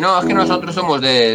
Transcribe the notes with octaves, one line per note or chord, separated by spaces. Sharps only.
E2 G2 D3 G3 B3 D4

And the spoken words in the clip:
No, es que nosotros somos de.